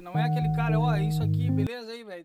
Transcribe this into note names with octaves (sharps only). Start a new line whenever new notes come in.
D#3 F#5
G#1
D#3
D#3
G#2
C4